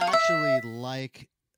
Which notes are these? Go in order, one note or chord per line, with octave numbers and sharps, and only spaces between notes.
F5
C#6
E5